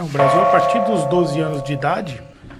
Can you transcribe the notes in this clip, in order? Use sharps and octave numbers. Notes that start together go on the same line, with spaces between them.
C5 C#5 E5 F5 A5 C#6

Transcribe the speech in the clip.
O Brasil, a partir dos 12 anos de idade,